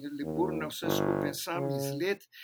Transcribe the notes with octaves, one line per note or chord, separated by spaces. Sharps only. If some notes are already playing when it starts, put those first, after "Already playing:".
D#2
G1
C#3